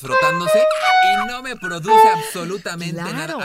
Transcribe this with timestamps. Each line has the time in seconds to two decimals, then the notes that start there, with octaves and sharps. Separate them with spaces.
0.11 C5
0.46 D#5
0.82 F#5
1.88 A4